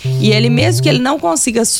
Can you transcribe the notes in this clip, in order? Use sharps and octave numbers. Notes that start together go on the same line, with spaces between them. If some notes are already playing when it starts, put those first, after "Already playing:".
C3
D3
A2
A#2
C3
D3